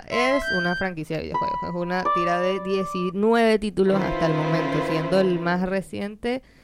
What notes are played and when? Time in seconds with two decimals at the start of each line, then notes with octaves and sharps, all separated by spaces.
0.11 E5 C6
0.44 G6
1.34 B5
2.05 D5
3.88 D#3 C#4 E4 F4 B4 C5